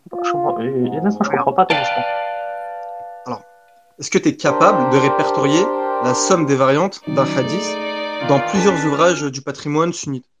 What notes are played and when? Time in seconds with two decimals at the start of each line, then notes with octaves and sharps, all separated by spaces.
0.13 F4
0.82 G#2
1.22 C#4
1.70 B4 D5 F5 G5 A5
4.45 D4 G4 A#4 C5
7.07 D#3 F#3 C#4 D#4 D5
7.43 A3 G#4
8.20 D#3 E3 F4
8.55 C#4 A4 B4 G#5 A5
8.93 F6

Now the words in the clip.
Je comprends, et- je comprends pas ta question. Alors, est-ce que tu es capable de répertorier la somme des variantes d'un hadith dans plusieurs ouvrages du patrimoine sunnite,